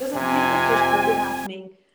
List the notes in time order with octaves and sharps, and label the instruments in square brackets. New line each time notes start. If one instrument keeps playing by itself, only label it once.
[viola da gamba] F2 [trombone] C3 [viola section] G#5